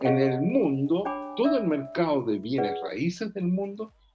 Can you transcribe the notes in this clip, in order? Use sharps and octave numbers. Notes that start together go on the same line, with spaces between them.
G4 G#4 C#5 D#5 F5 F#5
D4 C#5 G5 G#5 B5 D6
D5 E5 E6
F4
G#4 B4 D5 F#5